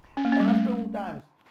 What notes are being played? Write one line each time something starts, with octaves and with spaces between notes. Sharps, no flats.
C#4
A#3
C#4
G3
A3